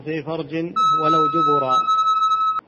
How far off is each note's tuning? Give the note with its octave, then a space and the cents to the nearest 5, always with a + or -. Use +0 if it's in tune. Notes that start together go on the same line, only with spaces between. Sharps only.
E6 -35